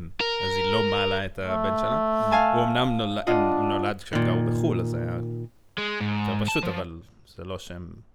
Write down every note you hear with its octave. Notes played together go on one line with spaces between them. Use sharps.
A#4
A3
F5 G#5 A5
D4 F4 D#5 F#5
A#2 D#3
G#3
G#2
A5
F3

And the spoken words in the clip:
אז היא לא מעלה את הבן שלה. הוא אמנם נולד, הם, נולד כשהם גרו בחו"ל, אז זה היה יותר פשוט, אבל זה לא שהם,